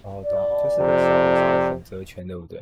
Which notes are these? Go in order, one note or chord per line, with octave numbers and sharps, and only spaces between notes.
D5
F2 C3